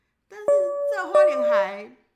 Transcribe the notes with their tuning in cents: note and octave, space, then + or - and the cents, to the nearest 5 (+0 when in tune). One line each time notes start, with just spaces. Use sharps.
D5 -45
D5 +30